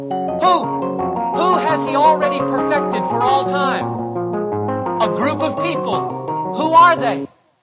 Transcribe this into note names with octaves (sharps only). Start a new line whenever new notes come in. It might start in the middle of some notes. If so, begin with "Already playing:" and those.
Already playing: C#3
F#3 F#5
F2 D#5
A#3 C#5
C#3 A#4
F#3 C5
F2 F#4
A#3 A#4
F#3 G#4
A#3 G#4
C#3 A#4
D#4 C5
F#3 C5
A#3 C#5
C#3 C5
D#4 G#4
F#3 G#4
C4 A#4
A#2 G#4
G#4
A#2 F#4
F#3
C4
A#2
A#2
F3
G#3
G#2
C4
F3 A#4
G#3 C5
G#2 C#5
C4 C#5
D#3 C#5
F#3 C5
C3 F#4
C3 A#4
D#3 A#4
F#3
C3
C3
C#3